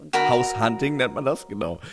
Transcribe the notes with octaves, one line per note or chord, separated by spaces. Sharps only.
F#4 A#4 B5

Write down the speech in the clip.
Und dann House Hunting nennt man das, genau.